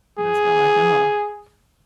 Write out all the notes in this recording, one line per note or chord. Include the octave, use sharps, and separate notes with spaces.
G#4